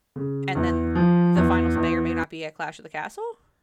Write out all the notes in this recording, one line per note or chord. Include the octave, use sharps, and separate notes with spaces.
C#3
E2
F3
E2
E2